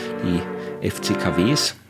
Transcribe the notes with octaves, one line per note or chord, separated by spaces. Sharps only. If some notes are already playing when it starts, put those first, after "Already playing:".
Already playing: D3 F#3 A#3
D3 G3 C4 F4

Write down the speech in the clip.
die FCKWs